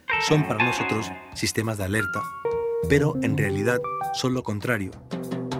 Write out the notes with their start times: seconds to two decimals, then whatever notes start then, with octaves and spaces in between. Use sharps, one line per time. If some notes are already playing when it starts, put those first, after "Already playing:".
0.10 A4 A#4 C5
0.28 F#2 A2
0.60 F4 F#4 C5 C#5 G#5 A5
0.78 C#4 D#4 F#4 C5
0.98 F#2
1.99 F6
2.16 C#6
2.45 A#4
2.83 E2
2.98 C#3
3.15 C4
3.30 D3
3.45 G4
3.67 B4
3.84 D6
4.01 G5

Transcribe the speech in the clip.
son para nosotros sistemas de alerta, pero en realidad son lo contrario.